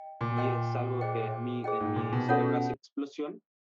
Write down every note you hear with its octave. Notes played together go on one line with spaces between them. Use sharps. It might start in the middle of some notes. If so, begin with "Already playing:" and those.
Already playing: D#5 G5
A#2
A#4 D#5 G5 C6
G#4 C5 D#5 G5
G#4 C5 D#5 G5
G#2
A#2
B2
C#4 F4 A4 C#5 F#5